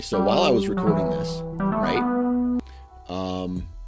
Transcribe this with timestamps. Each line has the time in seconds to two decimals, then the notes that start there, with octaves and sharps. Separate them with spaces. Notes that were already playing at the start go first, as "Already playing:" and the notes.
0.13 G3
0.77 F#3
0.87 E3
1.60 G3
1.72 A3
1.83 B3
1.96 B3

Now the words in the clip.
So while I was recording this, right? Um,